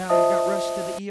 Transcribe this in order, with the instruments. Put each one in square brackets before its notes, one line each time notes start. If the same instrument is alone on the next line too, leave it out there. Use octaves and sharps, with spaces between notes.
[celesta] F4 C5 D#5 E5 A5 D#6